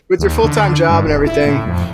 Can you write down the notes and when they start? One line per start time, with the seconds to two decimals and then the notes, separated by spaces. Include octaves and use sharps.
0.19 D#2
0.44 D3
0.89 G2
1.05 D1
1.26 E4
1.46 A2
1.66 F2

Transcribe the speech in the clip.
With your full time job and everything,